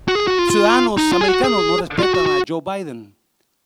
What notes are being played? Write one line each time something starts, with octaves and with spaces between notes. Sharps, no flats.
F#4
G#4
F#4
F4
F4
D#4
F4
G#4
F#4
G#4
F4
F#4
F#4
F#4